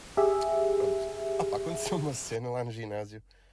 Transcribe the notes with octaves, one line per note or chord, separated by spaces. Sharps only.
G4 G#4 E5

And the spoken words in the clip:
Pronto. Opa, aconteceu uma cena lá no ginásio